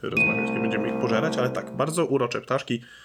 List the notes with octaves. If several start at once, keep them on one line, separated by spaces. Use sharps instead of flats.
C2 A3 D#7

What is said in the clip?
rozmawiać, nie będziemy ich pożerać, ale tak, bardzo urocze ptaszki,